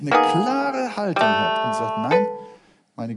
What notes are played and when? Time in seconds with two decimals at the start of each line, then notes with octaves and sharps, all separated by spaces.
0.11 A#3 B3 D#4 G#4
1.16 G3 A3
2.11 A4 B4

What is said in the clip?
eine klare Haltung hat und sagt, nein, meine